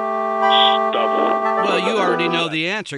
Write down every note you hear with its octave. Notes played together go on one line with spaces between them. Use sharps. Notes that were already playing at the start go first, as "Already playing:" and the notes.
Already playing: A3 G4
G5 B5
A3 G4
E5 A5
A4 D5
B4
A4
B3 E4 G4 B4